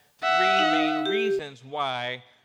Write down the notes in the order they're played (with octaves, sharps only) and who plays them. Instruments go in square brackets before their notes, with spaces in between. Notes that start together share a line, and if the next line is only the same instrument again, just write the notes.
[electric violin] E5 F#5
[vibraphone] D#4 F5
G4